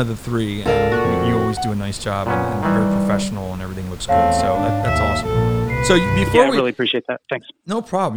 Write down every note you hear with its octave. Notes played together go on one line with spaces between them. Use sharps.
C#2 A4 A#4 D5 F5
A#2 F#4
F2
F#5
A#2 B3 C#4
D#3 E3 G3
E2 A3 C4 C#5 F5 A5
G#2 D4
D#2 E5
A#1 A#2 A4
C2 B4 C7
C2 G2